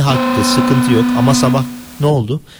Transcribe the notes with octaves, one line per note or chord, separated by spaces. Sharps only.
B3 C5